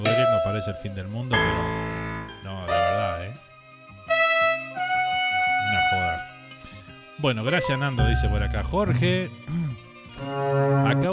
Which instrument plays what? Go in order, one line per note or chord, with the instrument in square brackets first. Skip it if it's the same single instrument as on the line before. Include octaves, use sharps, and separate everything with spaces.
[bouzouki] E5
[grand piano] A1 A4 G#6 C7 G7
D5 D#5 F5
[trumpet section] E5
F#5
[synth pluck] C5 B6
B5
C2 B2 F#5 G6
G#2 B2
[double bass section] C#3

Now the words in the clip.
duele nos parece el fin del mundo, pero no, de verdad, ¿eh? Una joda. Bueno, gracias Nando, dice por acá Jorge. Acá